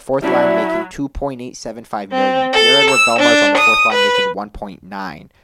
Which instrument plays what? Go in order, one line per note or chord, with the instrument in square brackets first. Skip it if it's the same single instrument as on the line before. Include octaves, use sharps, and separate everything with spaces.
[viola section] F#3 [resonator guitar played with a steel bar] G3 C#4 D4 [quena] E4 [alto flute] E5
[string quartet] C4
A4
E6
D4
D#6
B4